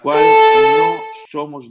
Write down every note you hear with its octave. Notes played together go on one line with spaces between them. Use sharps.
A4